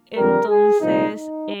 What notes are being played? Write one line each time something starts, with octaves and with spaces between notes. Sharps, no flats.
F2 D3 G3 A#4
G#4
C2 A#2 F3 D#4
D#4